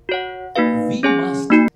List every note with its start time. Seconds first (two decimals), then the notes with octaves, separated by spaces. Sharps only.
0.09 F#4 C#5 F#5
0.56 A#3 D#4 F#4 B4 F5
1.03 C#4 G#4 C#5 G#5
1.50 A#3 D#4 F#4